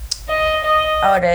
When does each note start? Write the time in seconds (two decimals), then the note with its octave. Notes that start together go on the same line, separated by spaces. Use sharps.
0.29 D#5
0.65 D#5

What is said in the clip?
Ahora,